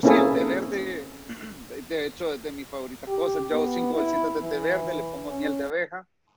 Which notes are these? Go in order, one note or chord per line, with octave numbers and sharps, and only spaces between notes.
A#3 C4 C#4 E4 G#4 A4
G4
B3
E4
E3
C#4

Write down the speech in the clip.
sí, el té verde, de hecho, es de mis favoritas cosas. Yo hago cinco bolsitas de té verde, le pongo miel de abeja